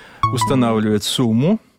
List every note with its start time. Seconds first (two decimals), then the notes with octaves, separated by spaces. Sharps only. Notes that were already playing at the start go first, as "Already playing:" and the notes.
0.23 A2 C#6
0.41 B5
0.47 G#3